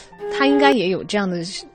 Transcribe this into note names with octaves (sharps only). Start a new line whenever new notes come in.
G#4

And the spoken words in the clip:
他应该也有这样的